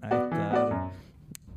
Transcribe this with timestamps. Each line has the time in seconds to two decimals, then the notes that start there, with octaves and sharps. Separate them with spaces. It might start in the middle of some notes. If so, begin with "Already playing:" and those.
0.11 B3 F#4 D5
0.32 E3
0.51 B3 F#4 D5
0.71 F#2